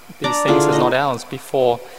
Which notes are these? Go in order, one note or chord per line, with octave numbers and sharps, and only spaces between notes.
D4 D5 A#5 D6
D3 E4 F4 G#4
D#4 D#5